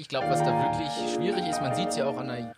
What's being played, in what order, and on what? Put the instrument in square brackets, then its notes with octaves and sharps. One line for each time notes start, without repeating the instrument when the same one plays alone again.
[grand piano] G5
[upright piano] D#3 A#3 F4 G#4 [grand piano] D5 F5
[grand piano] G5 A#5
F5 G#5
[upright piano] A#3 D4 F4 G#4 D5
[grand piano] G5
F5
D#5 G5
[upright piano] A#3 D#4 G#4 [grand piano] D5 F5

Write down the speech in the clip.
ich glaube, was da wirklich schwierig ist, man sieht es ja auch an einer